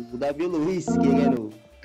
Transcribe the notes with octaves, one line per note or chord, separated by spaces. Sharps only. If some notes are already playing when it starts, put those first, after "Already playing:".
F2 A#3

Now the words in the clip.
O Davi Luiz querendo